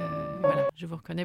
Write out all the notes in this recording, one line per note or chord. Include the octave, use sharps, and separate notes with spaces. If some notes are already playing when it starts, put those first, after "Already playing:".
Already playing: D5
C#5